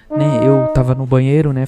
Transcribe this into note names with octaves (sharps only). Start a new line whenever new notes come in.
D#4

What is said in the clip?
né? Eu tava no banheiro, né?